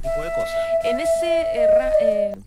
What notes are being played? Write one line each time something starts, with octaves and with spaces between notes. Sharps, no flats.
E5
E5
E5
D#5
D5
D#5